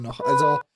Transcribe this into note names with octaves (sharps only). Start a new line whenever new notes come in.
B4